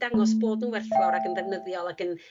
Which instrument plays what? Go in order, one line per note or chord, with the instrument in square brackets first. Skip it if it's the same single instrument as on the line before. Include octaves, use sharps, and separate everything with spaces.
[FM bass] A3
[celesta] E5 G5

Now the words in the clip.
dangos bod nhw'n werthfawr ac yn ddefnyddiol ac yn